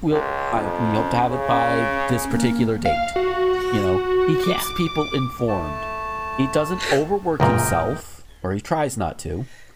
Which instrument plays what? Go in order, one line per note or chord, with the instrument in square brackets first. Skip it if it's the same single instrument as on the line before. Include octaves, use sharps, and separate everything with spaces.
[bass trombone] C#2
F2
[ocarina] C#4
[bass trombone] C#3
[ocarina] A#3
[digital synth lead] F5
F#4
D6
[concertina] A3 A5
[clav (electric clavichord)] C#2 F#2 A#2 [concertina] A#4 D#5 G5